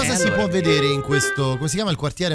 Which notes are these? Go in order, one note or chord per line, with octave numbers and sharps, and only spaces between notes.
C5
G#4
G4